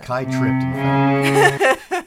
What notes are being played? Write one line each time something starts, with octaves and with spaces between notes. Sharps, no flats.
C3
C#3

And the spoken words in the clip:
Kai tripped and fell.